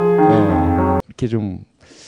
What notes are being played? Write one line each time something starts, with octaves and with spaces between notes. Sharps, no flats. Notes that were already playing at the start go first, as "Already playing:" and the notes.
Already playing: F3 G#4
D#3
F2
F#3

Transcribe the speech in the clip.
어, 이렇게 좀